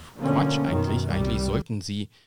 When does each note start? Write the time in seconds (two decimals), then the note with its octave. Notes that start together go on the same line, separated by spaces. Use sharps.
0.17 B2 D3 F3 A#3 C#4
0.67 F#2 B2 D#3
1.07 C2 G3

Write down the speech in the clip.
Quatsch eigentlich. Eigentlich sollten sie